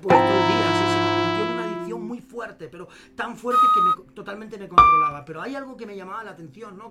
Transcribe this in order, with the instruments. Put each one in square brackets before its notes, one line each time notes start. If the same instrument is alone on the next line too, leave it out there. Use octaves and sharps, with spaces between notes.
[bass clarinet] G#2 [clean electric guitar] F3 G#5 A#5 [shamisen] C4 [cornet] E4
[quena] D#6
[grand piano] D6